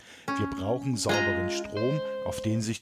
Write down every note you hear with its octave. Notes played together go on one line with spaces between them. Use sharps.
C#4
G#3 F4 D#5 A#5
C5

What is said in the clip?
Wir brauchen sauberen Strom, auf den sich